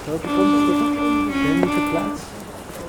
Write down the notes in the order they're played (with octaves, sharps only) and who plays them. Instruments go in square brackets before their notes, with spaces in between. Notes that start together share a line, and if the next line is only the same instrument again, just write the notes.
[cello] D4
D4
C#4
D4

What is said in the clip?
Welke kant is dat? Zernike plaats.